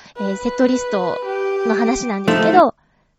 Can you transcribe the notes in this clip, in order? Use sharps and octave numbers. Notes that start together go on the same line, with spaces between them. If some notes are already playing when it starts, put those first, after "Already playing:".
B4
G4
F3 A3 D#4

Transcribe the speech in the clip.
えー、セットリストの話なんですけど、